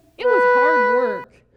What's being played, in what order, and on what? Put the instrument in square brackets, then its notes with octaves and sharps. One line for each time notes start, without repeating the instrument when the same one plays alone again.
[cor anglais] B4